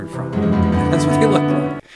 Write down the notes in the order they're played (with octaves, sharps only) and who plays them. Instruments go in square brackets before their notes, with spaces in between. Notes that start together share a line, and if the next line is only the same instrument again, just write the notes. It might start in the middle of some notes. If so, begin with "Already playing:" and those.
Already playing: [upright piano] E3 G3
C3
[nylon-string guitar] F#2 F#3 [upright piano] G#3
[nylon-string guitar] F2 F3
[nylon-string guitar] F2 F3 [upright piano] B3
[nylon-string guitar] E2 E3
[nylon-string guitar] D3 [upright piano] B3
[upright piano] E4
B3
B3
C#4